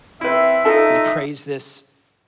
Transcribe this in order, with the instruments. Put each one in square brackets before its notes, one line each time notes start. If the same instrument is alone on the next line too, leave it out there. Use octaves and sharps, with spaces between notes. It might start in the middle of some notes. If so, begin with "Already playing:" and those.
[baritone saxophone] C4 [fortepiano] E4 B4 [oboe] E5
[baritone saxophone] D#4 [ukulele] F4 A4 A5